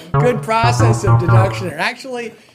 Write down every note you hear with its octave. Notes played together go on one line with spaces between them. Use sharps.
C#3
D3
B2
A2
A#2
A#2
A#2
A2